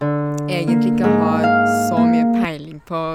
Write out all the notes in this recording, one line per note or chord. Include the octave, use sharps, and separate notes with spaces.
D3
A#3
G#2
F5
A#3